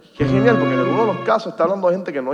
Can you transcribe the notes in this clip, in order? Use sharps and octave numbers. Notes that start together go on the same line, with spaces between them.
C3 F4 C#5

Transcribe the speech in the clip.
Que es genial porque en algunos de los casos está hablando de gente que no